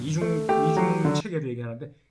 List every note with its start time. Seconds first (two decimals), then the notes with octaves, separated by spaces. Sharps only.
0.21 A3
0.49 A3 G4
0.77 F#3
1.05 D3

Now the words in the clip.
이중 이중 체계를 얘기하는데